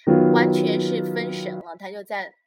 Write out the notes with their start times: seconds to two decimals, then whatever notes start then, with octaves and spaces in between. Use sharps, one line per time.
0.07 D#3 F#3 B3 F4